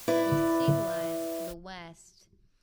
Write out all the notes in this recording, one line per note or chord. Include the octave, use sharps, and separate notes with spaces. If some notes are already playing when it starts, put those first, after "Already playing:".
E4 B4 D5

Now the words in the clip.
to destabilize the West?